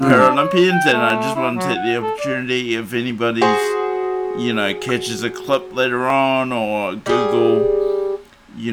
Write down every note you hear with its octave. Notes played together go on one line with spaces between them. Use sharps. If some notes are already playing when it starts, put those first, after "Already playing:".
F4
D4
C#5
G5
A3
E4
F#3
F#5
A4
D5
F#4 G#4 C5
G3 G#4